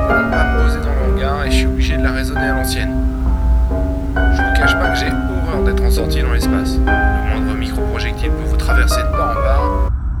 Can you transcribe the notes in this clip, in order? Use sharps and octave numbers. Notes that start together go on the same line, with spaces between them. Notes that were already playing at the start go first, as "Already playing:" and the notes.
Already playing: C#4 D#5 D6 D#6
A#2 F5 F6
F#5 F#6
A#3
G3
C3
C3
C3 G5 G6
C3
F3
F#2
F#2 F#5 F#6
G5 G6
F#2 F5 F6
F#5 F#6
C4
G3
D#3
C4
G#2 G5 G6
C4
G#3
D#3
G2 F5 F6
D#5 D#6
D3 D5 D6
C#5 C#6
G2 B4 B5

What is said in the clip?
peux donc pas me poser dans le hangar et je suis obligé de la raisonner à l'ancienne. Je vous cache pas que j'ai horreur d'être en sortie dans l'espace. Le moindre micro-projectile peut vous traverser de part en part,